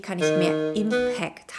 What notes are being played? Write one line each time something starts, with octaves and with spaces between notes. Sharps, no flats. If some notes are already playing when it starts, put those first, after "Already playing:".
D#3
B3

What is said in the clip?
kann ich mehr Impact